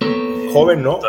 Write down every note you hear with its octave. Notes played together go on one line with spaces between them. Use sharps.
A#3 B3 A4 B4 C#5